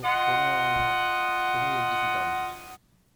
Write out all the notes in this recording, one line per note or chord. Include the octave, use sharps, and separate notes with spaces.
F4 D#5 F#5